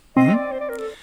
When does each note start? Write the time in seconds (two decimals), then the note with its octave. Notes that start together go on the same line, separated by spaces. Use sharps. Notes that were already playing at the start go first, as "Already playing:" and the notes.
0.16 C4 D#5
0.34 D5
0.52 C5
0.61 D5
0.69 A#4
0.78 A4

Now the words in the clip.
Mm.